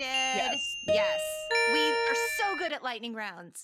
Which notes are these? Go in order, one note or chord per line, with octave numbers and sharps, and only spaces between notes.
F7
D#5
A#4 A6 D7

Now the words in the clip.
Yes. Yes. We are so good at lightning rounds.